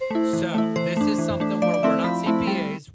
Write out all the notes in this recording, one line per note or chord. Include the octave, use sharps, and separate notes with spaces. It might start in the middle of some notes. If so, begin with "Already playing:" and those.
Already playing: C5
A3 E4
E3
A3 E4
E3 C5
A3 D4
E3
A3 D4
F3 D5
D5
A3 C4 E4 E5
F3 B5
A3 C4 E4
G3